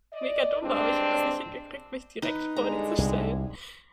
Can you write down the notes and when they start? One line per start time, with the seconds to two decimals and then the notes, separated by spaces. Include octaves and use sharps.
0.13 D5 D#5
0.62 G2 G#3 C4 D4
2.22 D#4 B4
2.57 G2 D3 G#3 A#5
2.98 C2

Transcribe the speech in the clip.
mega dumm war, aber ich habe das nicht hingekriegt, mich direkt vor die zu stellen.